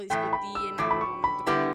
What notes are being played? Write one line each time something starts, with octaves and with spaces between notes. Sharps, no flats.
A2 E3 A3 G5
B5
E6
A2 E3 A3 D6
B5
C#6
B5
D3 G3 B3 E4 G4 D6